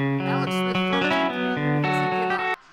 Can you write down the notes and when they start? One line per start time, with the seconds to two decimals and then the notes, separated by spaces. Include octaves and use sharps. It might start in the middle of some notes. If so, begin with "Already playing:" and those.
Already playing: C#3
0.20 F#3
0.47 F#3
0.75 F#3
0.93 C#4
1.01 F#3 D4
1.11 C#4 E4
1.30 B3
1.57 D3
1.84 F#3 F#4 A4
2.12 F#3
2.30 G4
2.39 F#4 A4